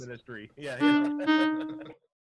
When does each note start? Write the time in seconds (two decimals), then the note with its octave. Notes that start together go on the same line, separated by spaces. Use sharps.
0.81 D4
1.27 D#4